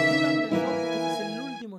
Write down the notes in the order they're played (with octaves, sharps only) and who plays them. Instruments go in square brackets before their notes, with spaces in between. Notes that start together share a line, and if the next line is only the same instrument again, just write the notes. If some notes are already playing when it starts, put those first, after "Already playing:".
Already playing: [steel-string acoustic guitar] D#2 C#3 E3 A#3 D#4 [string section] E5
[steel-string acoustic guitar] E3 A#3 E4 [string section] G#5